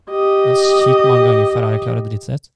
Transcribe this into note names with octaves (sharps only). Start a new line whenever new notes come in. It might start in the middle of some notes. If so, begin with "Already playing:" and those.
G4 D#5